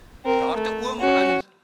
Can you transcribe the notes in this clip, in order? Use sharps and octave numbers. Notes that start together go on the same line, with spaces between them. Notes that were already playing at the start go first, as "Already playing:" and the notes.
C4 A#4
A3
C#4 F#4